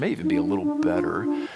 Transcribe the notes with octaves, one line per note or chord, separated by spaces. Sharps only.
D#4
D4
D4
D4
D#4
F4
D4